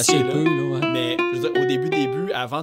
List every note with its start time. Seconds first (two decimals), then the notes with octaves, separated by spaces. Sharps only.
0.09 F#4
0.46 F4
0.82 E4
1.19 F4
1.55 F#4
1.92 G4